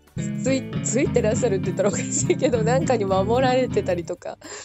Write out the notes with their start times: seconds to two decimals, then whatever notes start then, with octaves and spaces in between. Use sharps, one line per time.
0.16 C#3 E3 G#3
0.47 A2 E3 A3
0.75 C#3 F3 A3
1.05 E2 C3 D#3 G#3
1.35 F#2 D3 G3 C4
1.63 C3 E3 G3
1.93 A#2 G3 C4
2.22 C3 E3 G3
2.52 F#2 D#3 F#3
2.81 A#2 F3 A#3 C#4
3.10 E2 B2 F#3 B3
3.40 C3 F3 A#3 C#4
3.69 F2 C3 E3 G3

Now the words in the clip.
つい、ついてらっしゃるって言ったらおかしいけど、なんかに守られてたりとか